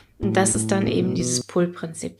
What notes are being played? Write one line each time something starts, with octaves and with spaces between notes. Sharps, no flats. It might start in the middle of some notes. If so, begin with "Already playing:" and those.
A2
A2
B2
B2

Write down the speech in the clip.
Und das ist dann eben dieses Pull-Prinzip.